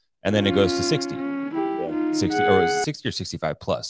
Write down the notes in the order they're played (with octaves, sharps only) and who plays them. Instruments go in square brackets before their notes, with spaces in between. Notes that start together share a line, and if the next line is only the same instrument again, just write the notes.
[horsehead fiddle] C#4 F4
C#4
E4 G4
D#4 F4
G#4 F#5